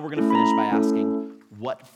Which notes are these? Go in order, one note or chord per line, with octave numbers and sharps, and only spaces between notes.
A3 C#4 E4 A4
B5
A#5
A3 C#4 E4 A4